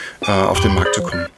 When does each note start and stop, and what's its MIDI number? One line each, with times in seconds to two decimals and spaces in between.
0.23 0.52 80
0.23 0.52 86
0.55 0.82 40
0.55 0.82 43
0.55 0.82 67
0.55 0.82 79
0.55 0.82 83
0.55 0.82 84
0.85 0.97 68
0.85 0.97 72
0.85 0.97 74
0.85 0.97 83
1.00 1.08 53
1.12 1.26 74
1.12 1.26 89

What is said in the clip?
äh, auf den Markt zu kommen.